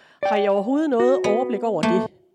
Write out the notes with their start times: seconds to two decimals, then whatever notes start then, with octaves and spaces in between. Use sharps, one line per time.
0.23 D5 G5
1.00 F#4
1.24 B3
1.83 A3 A#3